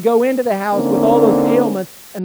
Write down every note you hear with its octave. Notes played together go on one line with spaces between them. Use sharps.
D3 A#3 C4 C#4 D#4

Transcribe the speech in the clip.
go into the house with all those ailments, and